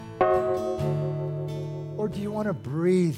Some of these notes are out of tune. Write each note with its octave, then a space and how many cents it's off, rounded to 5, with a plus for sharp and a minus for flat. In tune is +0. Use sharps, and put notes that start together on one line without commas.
F#4 +0 C5 +45 D#5 +25